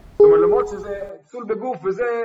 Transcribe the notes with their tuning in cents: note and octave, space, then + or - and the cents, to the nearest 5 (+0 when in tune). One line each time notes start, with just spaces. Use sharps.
G#4 -5